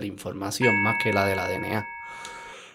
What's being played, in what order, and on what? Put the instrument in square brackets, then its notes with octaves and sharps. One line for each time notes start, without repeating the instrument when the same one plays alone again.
[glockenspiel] A#5 G#6 C#7 E7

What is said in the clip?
la información más que la de la DNA.